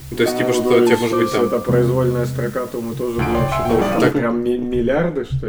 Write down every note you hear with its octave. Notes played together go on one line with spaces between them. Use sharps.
D#4 D#5 F#5
A5
C5 D6
E2 C3 G#3
D2 G#2 F3 D7
C#5 D5 G5 C6
E5 F#5 G#5 C6 E6 C#7
G5 C#6
F#2 A2 F3 G3 D5 D6
F5 D#7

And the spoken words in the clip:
То есть, типа, Ну, что то у тебя может быть если там... это произвольная строка, то мы тоже будем считать Ну, там так- прям ми- миллиарды, что